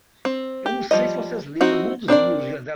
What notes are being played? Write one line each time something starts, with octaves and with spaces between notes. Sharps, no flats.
C4
G4
F3 G3 D#5
C4 D#4 E4 F#4
C4 D4 A#4 D5